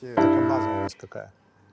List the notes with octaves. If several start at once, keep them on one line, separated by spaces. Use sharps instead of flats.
G2 E4